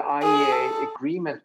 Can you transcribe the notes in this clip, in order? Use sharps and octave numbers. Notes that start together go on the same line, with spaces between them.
G#4
A4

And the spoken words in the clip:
IAEA agreement